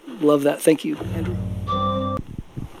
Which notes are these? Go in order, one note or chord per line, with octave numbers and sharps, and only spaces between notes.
A1 F#2
G2 C4 D6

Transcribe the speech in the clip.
Love that. Thank you andrew.